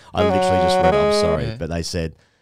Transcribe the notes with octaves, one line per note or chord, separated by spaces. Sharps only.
G#3
F#3
F#3
G#3